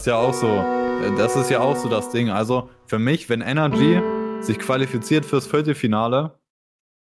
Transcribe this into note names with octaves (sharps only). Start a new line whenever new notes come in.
B3 F#4 A#4
G3 A3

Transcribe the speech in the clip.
ist ja auch so, das ist ja auch so das Ding. Also für mich, wenn Energy sich qualifiziert fürs Viertelfinale,